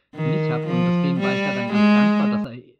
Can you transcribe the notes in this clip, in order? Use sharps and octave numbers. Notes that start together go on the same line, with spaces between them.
D#3
F3
G3
G#3